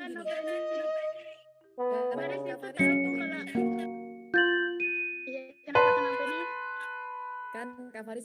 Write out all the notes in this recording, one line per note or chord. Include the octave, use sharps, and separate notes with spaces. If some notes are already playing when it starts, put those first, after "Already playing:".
D#5
B3
C#3
F#3 C#4 C#7
A#3 F#4
F4 G6 A6 F#7
D#7
B4 A5 C6